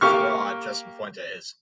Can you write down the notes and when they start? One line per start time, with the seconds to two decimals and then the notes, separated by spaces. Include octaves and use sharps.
0.01 A#3 G4 C#6 F6